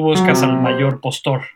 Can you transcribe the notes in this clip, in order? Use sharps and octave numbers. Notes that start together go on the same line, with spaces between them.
F#3
C3
C5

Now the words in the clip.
buscas al mayor postor.